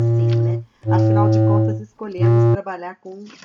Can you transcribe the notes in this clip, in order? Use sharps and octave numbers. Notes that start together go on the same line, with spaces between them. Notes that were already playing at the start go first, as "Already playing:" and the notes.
Already playing: A#2
A2
A#2